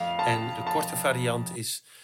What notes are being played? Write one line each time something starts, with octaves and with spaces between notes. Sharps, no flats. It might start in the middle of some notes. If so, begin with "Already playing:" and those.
Already playing: F2 F5
A5
A5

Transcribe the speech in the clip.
En de korte variant is